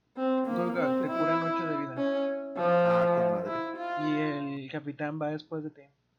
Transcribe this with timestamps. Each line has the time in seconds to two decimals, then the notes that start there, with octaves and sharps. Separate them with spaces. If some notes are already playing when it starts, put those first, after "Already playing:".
0.17 C4
0.47 A#3
0.77 C4
1.07 E4
1.97 C#4
2.57 F3
3.47 E4
3.77 F4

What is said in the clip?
Durga, te curan 8 de vida. Ah, con madre. Y el capitán va después de ti.